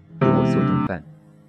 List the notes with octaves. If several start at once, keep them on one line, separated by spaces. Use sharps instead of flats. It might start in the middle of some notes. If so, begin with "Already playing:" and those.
C3 E3 G#3 B3 E4
C#3 F#3 A3 D4